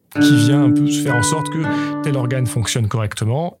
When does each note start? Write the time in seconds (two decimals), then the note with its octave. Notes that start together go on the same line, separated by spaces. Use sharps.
0.15 D3
1.08 B4
1.64 D4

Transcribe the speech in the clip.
qui vient un peu faire en sorte que tel organe fonctionne correctement.